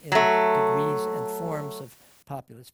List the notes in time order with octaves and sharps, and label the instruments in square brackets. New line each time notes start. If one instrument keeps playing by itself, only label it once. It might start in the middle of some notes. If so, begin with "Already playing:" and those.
[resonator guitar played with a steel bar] F#3 A3